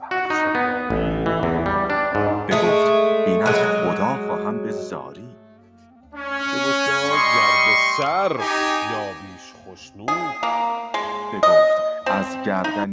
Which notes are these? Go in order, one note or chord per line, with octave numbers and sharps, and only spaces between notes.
F#4
D#4
B3
A1
E3
E2
G3
D4
G#2
G#3 A3
F#3 G#3
C#4
G3 D#5 C6 C#6
D#4 G4 G#5
G#4
A#3
G#3
D#5
C4
D#4